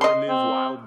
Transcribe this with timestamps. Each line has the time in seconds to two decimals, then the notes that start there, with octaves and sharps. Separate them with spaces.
0.01 D#5 C6
0.28 C4